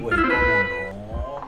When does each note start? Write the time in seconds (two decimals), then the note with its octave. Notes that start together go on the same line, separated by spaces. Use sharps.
0.11 F4
0.18 E4
0.24 C4
0.30 B4